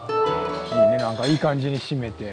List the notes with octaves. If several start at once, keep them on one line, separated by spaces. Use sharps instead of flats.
A4
E2 D3 F#3 B3 B4
B4
C#5
E5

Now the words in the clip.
うん。いいね。なんかいい感じに締めて。